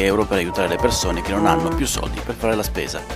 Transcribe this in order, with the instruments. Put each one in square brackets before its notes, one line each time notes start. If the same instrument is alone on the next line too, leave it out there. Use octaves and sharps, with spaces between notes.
[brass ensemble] G2 C#4 D4 E5 A#5
A#5
E3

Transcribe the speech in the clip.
euro per aiutare le persone che non hanno più soldi per fare la spesa.